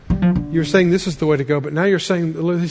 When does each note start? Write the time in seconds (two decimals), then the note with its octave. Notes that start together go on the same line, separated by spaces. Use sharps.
0.10 G3
0.22 F3
0.35 D3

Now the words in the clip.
You were saying this is the way to go, but now you're saying,